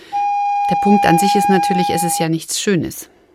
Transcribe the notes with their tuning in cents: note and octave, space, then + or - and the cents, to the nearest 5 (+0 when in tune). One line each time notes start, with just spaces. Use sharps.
G#5 -40